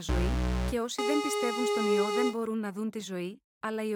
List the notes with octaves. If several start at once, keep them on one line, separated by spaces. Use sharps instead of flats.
B1
G#4